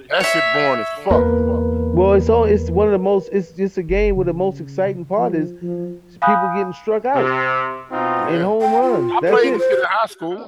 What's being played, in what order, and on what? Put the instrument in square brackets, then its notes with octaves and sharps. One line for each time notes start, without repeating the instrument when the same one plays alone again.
[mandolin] C#5 E5
[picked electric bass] E2 A#3 [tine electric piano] A#4 B4
[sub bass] F#1
C#3
[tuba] F3
F3
[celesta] F5 G#5 B5 D#6 F#6 G6
[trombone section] C3
B2 C4 D#4 F4
[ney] G5
F4
A4
F4
C5